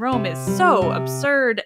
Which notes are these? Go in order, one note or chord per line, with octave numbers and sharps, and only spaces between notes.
C3
G3
C3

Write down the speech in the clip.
Rome is so absurd